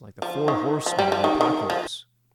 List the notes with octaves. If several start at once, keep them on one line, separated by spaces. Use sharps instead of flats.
F3
D#3
F3
G3
F3
D#3
D#3
F3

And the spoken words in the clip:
like the four horsemen of the apocalypse,